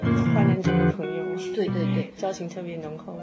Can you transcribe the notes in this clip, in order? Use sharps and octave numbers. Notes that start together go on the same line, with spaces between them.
F2 A2 C#3 F3 A#3
A2 C3 E3 A#3
E2 D3 F3 G4 B4 F#5
F#4
B2 G3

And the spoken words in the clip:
友，怀念中的朋友，对对对，交情特别浓厚。